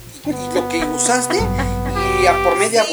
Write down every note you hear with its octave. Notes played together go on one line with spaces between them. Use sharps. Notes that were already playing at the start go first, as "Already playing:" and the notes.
B3
A1 G2 F#3
G4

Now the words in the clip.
y- y lo que usaste y a por media Sí,